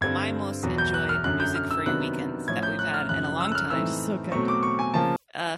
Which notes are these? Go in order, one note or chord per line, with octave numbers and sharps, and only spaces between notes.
G2 D3 G3 C4 G#6
E2 B2 F#3
G6
F#6
F6
F#2 D3 F#3 F#6
G6
F6
E6
C3 D#3 F#3 B3 D4 F#6
A2 F3 A3 C#4 G#6
G6
F#6
F6
F#2 C#3 F3 F#6
F#6
E6
F#6
F6
A2 E3 A3 C4 D#4 E6
B2 F#3 A3 C4 C#6
D6
C#6
G#5
C#3 F3 A#3 A5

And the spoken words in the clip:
my most enjoyed music for your weekends that we've had in a long time. So good. Uh,